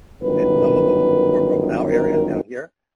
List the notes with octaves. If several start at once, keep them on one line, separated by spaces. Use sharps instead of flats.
G1 F#2 D#3 B4
A#4